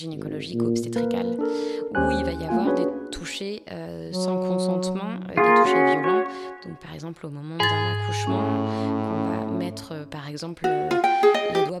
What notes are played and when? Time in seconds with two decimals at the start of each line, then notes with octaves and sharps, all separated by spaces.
0.13 G#1
0.53 A#2
0.96 A#3 A#4 B4
1.39 D4 A4 A#4
1.95 D#2 C#4 G4 C5 G#5 F#6
2.49 A3 A#3 F4 G#5
2.65 C#4 D4 F#4 G#4 B4 C#5
4.08 F#3
5.37 A#3 F4 G#4
5.65 C#4 F#4
6.04 F#4 C#5
7.60 G#2 G#4 A6
8.27 A2 C#4
10.64 F#4
10.91 F4
11.04 G5
11.23 G#4
11.34 D#5
11.55 G4